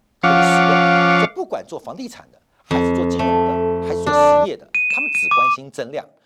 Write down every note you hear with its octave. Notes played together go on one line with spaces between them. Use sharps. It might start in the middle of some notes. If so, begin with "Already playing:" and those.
F3 C#4 F5 F#5 D6
F2
A3
D4
D#7
E7
D#7
D6